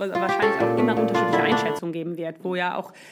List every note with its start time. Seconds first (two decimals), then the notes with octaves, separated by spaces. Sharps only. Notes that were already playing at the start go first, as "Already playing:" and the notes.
0.15 F4
0.29 G4
0.42 C#4 A4
0.60 A#2
0.78 A3
0.97 A#2
1.15 D4 F4
1.32 D3 E4
1.52 A3 D4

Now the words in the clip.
wahrscheinlich auch immer unterschiedliche Einschätzungen geben wird, wo ja auch,